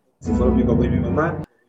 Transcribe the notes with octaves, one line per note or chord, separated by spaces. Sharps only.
B1 F2 G#2 A3 B3
F#1 C#2 G2 C3 D#3
F#2 D3 D#3 F3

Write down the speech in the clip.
Si fueron mi papá y mi mamá,